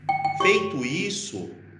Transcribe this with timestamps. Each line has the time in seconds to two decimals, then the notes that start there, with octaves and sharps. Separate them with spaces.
0.09 G5
0.25 G5
0.40 G4 C#5 C#6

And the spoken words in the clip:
Feito isso,